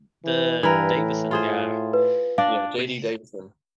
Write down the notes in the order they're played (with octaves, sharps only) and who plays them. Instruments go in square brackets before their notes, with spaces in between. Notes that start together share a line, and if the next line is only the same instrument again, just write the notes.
[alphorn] E3
[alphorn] G2 [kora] E3 A#4
[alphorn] A2
[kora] F4 G#4 C5
[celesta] B4
[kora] D4 D5 [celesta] F5